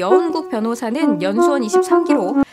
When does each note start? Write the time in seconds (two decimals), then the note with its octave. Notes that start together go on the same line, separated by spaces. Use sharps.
0.10 F#4
1.01 D4
1.37 F4
1.73 F#4
1.91 F4
2.09 D4
2.28 C#4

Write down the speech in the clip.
여운국 변호사는 연수원 23기로